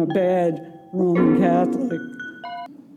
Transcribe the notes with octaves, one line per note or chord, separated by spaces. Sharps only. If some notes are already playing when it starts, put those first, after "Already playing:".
G5
B3 C#4 E4 G#4 A#4 C5
F#6
F#6
F5 B5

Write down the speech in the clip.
a bad Roman Catholic.